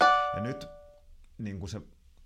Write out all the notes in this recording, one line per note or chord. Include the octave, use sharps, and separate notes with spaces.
D5 F#5